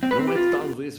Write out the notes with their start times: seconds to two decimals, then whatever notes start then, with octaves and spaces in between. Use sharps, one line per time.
0.03 C4
0.11 B4
0.19 C4
0.27 G4
0.36 F4